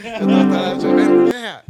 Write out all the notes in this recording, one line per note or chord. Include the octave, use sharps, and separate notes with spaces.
D3 G3 C4
D3 G3 C4 F4